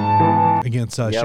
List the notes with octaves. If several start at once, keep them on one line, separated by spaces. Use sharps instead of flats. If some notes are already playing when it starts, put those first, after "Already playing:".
Already playing: G#2 A5
E3 B3